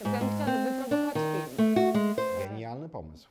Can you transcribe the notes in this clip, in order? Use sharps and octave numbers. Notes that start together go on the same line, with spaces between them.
G#2
G#2
C4
D4
D#3
A3
F#4
G#3
C5